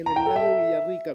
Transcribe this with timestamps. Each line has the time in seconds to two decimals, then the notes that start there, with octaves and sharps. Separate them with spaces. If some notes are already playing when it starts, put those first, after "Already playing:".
0.06 A#5
0.16 G5
0.26 A4
0.36 E5